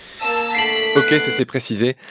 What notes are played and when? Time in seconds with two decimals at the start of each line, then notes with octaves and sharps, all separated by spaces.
0.22 A#3 A5 E6
0.55 D3 A3 B6 C7 D7 F#7
0.96 B3 F#6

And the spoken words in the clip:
Ok, ça s'est précisé.